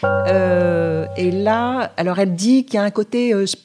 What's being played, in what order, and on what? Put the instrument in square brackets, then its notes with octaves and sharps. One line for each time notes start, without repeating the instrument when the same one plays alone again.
[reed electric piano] G2 B4 C#5 G5 F6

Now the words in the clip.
Euh, et là, alors elle dit qu'il y a un côté euh,